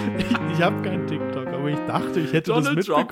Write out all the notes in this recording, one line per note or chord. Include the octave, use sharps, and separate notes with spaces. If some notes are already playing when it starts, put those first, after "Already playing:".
Already playing: G#2
F#3
D#3
G#2
C3
C4
F3
D#4
C3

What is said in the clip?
ich, ich habe kein TikTok, aber ich dachte, ich hätte Donald das Trump.